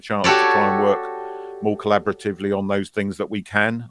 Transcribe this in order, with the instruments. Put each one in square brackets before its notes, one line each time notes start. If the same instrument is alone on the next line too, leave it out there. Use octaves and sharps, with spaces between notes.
[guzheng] F#4 G4 A4 C#5 D5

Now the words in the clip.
chance to try and work more collaboratively on those things that we can.